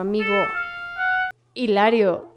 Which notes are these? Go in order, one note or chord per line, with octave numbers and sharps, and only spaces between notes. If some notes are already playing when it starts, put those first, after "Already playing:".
A4
F5
F#5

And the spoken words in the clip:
amigo Hilario,